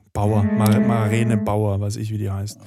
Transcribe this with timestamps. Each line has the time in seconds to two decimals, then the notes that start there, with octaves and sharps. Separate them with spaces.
0.22 G#3 A3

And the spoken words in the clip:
Bauer, Mar Marene Bauer, weiß ich, wie die heißt.